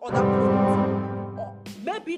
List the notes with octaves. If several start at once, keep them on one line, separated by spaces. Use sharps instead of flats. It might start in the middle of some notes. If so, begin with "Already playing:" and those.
F2 G#2 C3 G3 B3 C4